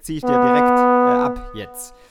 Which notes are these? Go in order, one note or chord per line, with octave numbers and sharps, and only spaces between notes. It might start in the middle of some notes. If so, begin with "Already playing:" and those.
B3